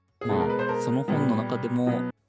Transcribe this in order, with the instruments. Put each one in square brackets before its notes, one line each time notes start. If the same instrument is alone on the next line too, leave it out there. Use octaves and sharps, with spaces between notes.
[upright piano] G#4
B2 G#3 B3 A4
A#4
B4
C5
A#4
A#2 G3 B3
B2 F#3 B3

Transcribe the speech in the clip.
まあ、その本の中でも、